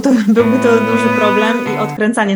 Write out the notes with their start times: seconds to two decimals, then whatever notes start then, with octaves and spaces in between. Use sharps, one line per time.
0.40 A2 B3
1.67 D3